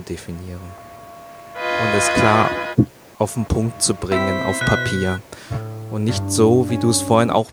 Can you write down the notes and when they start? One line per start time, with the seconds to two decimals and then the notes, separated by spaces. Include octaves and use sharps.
1.57 F4 B4 D#5 G#5
4.12 C4 E4 C5 B6
4.61 B2 F#6
5.52 A2
6.08 G2
6.69 C#4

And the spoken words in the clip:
definieren und es klar auf den Punkt zu bringen, auf Papier. Und nicht so, wie du es vorhin auch